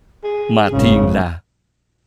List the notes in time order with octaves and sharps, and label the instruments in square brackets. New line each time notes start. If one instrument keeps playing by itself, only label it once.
[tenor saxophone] G#4
[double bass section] G#1 F2 [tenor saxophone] C#3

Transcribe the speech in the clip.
mà thiền là